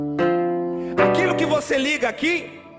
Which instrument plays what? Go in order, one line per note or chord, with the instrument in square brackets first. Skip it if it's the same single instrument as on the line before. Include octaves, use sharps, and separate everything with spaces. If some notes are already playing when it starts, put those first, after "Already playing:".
Already playing: [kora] D3
F3 C4 F4
B2 G3 B3 D4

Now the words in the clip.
Aquilo que você liga aqui